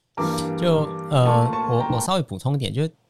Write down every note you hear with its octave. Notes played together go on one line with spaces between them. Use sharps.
G2 E3 G3 A#3 A#5 D6
A#2 A3 A5 C#6
A5 C#6
G5 A#5